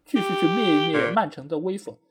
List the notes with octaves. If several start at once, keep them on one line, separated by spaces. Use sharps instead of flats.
G4
A#2